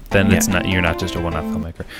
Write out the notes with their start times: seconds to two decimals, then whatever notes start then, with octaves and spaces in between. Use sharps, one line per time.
0.11 A3 C4
0.31 B3 D4
0.51 C4 E4
0.71 D4 F4
0.86 D4 F4
1.01 C4 E4
1.16 C4 E4
1.31 A3 C4